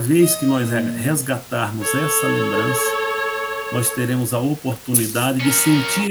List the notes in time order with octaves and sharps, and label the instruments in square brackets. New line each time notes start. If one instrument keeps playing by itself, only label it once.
[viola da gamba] D#5
A#2
[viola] A4 C#5
[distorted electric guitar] C#4 A#4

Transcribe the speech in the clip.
vez que nós resgatarmos essa lembrança, nós teremos a oportunidade de sentir